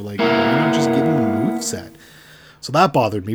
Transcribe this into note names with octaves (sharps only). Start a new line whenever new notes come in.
A#3 B3 E4 A#4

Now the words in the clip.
Like, why not just give him a move set? So that bothered me.